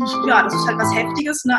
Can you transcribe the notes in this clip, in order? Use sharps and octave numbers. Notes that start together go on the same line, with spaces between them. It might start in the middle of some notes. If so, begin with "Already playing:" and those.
Already playing: C4 C6
D6
A3
D6
E3 C6
A2 B5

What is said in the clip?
ja, das ist halt was Heftiges, ne?